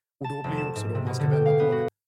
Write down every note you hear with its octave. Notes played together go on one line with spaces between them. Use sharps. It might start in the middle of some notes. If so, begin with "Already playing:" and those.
A5
F1
E7
G#2
C3
B2
D3
G5
F5
B3
F#4